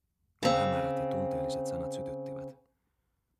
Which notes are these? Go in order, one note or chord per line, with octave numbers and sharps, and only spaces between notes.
C#3 C4